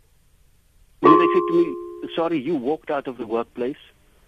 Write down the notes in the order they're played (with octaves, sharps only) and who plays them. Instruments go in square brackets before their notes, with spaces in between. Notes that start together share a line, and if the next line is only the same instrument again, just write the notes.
[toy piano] F4 G#4 C6